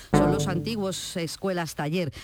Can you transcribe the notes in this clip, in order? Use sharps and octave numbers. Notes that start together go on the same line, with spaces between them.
G#1 D3